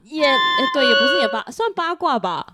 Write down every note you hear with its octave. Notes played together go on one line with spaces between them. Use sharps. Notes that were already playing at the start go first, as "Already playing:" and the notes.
C6 A6
C#5 F#6